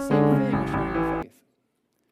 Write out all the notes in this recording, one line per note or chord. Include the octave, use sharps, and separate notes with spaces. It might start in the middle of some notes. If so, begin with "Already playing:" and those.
Already playing: C#4
D3 G#3
C#3
A1
A1
E3